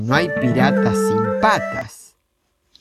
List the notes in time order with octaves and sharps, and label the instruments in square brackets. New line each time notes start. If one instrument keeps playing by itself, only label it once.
[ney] D5
[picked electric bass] A3
[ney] D5
[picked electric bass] A3
[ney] E5
[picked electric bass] E3
[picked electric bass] G3 [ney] A4
[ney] C5
A4
A4
C5
D5
E5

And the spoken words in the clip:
no hay piratas sin patas.